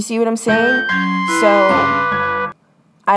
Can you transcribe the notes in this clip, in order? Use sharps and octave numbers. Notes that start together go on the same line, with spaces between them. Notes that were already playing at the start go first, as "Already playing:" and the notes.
A#1 A3 G6 A#6
F#3 C#4 C6 G#6
E4 B4
G2 C#3 D6
G1 G#6